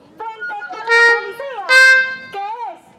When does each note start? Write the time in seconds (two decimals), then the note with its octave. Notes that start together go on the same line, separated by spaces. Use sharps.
0.89 A#4
1.69 C5